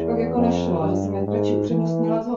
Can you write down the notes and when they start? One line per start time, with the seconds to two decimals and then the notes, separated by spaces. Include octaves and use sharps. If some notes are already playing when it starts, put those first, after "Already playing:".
Already playing: E2
0.37 F2
0.82 G2
1.27 G#2
1.70 E3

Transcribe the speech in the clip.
pak jako nešlo, že jsem radši upřednostnila toho